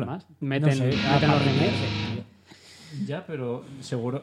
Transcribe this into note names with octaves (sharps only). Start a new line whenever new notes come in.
G#2 A#3